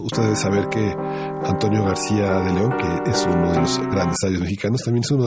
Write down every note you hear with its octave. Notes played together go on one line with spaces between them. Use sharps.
D#3 G3 C4
D#3 G3 C4
D#3 G3 C4
D#3 G3 C4
G3 D4 F#4 A#4
G3 D4 F#4 A#4
G3 D4 F#4 A#4
G3 D4 F#4 A#4
C3 F#3 C4
F#3 C4